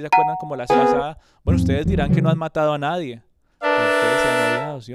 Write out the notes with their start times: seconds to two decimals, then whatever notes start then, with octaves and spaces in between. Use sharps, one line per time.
0.13 F#5 A#5
0.70 B3 C4 G#4 A#4
1.48 E2 G#2 F3 C4
1.83 F1 E2 F#3
2.09 C#3 E3 F#3
3.63 D4 A#4 B4 E5 A5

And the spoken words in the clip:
se acuerdan como la pasada, bueno, ustedes dirán que no han matado a nadie, pero ustedes se han odiado, ¿sí